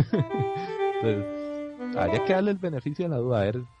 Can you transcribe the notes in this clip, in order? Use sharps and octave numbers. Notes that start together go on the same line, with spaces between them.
E4
G4
A4
G4
G4
D4
B3
D4
E4
G4